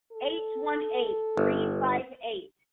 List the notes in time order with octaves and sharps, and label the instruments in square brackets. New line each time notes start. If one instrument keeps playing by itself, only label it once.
[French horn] A4
[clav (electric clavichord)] G1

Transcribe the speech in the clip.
818-358.